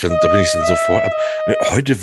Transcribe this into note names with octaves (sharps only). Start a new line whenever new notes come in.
D#5
E5
D#5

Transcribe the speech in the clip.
dann, da bin ich dann sofort ab. Heute